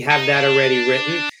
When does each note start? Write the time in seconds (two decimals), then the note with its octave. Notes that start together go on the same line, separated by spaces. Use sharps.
0.11 D#4
0.36 D4